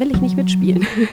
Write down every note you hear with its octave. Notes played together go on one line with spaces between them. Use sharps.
F#3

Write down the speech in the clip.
will ich nicht mitspielen.